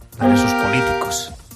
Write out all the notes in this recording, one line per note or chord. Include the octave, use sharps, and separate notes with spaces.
B3 G4 A#4 C5 F5